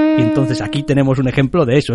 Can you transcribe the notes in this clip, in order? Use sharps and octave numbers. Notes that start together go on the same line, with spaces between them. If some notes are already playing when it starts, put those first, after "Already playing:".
Already playing: D#4